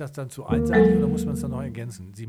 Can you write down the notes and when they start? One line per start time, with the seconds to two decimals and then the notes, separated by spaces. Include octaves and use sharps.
0.49 D#2 A#3
0.73 F#3 G#3 A4